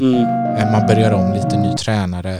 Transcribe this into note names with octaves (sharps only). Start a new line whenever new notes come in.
C3 D#3 F#3 A#3 F5
F5
D#5
F#5
A#2 F#3 A#3 F5
C#5
C3 D#3 G#3 F5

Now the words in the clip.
Mm. Eh, Man börjar om lite ny tränare.